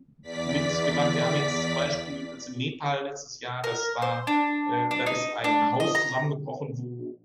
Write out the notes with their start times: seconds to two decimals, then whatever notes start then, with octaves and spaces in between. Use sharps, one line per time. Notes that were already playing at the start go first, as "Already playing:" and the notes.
0.22 E2 D5 B6
3.64 A#4
4.02 C5
4.27 D4
4.91 D4
5.06 D#4
5.44 D4
5.80 D#5
5.95 A#5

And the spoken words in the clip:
mitgemacht. Wir haben jetzt zum Beispiel also in Nepal letztes Jahr, das war, äh, da ist ein Haus zusammengebrochen, wo